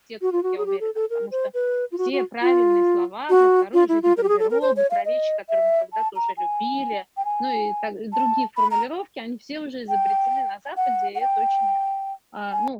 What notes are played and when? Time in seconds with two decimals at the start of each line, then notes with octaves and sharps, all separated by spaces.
0.22 F#4
0.32 F4
0.43 F#4
0.57 G#4
0.66 G4
0.80 A4
0.95 A4
1.10 A#4
1.31 C5
1.54 B4
1.92 F4
1.98 F#4
2.12 F#4
2.41 F4
3.29 F#4
3.74 F4
3.89 E4
4.03 F4
4.17 A#4
4.23 G4
4.29 G#4
4.39 A4
4.50 A#4
4.62 C5
4.76 C#5
4.91 F5
5.05 D#5
5.49 E5
5.93 A5
6.16 A#5
6.37 G#5
7.17 G5
7.25 G#5
8.13 A5
8.57 B5
8.71 A#5
9.89 G5
10.77 F#5
11.15 F#5
11.20 G5
12.52 G#5